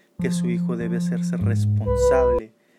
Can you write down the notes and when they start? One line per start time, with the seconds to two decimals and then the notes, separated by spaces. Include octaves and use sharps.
0.19 F3
0.81 F3
1.41 G#2
1.87 C2 B4